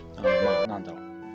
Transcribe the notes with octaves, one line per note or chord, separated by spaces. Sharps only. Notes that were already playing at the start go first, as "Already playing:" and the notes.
C5 D5
B4